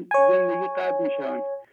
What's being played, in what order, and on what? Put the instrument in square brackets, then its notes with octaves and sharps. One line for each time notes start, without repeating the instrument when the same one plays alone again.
[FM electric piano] C#5 G#5